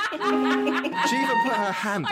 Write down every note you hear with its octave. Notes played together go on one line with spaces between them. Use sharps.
C4 G#4
A#5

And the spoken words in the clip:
She even put her hand up.